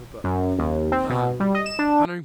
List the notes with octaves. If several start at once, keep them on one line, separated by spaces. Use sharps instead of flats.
F#2
D#2
C4
B2
G3
D#5
E7
D4